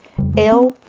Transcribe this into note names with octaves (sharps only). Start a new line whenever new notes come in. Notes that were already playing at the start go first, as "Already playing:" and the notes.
F2 C#3 G3
G#3
C4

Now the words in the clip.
eu